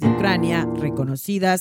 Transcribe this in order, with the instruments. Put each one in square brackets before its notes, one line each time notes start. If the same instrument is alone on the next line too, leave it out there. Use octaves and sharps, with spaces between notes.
[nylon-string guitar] E2 A#2 A#3 C#4 D4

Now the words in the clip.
de Ucrania reconocidas